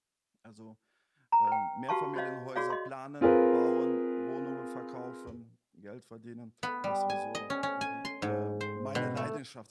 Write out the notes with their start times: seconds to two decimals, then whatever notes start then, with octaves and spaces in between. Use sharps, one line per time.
1.32 A#5
1.47 B4 G5
1.89 F#4 G4 B4 F5 A5 C#6
2.15 F#4 C5 C#5 D#5 F5
2.56 F#4 G#4 C#5 D5 F5
2.70 D#5 C6
3.21 C4 F4 G#4 A#4 B4
6.63 B3
6.84 G3
7.10 G#5
7.35 D#5
7.50 C#4
7.63 C#4
7.81 G#5
8.05 C6
8.22 G#2
8.61 C5
8.95 B2
9.17 A3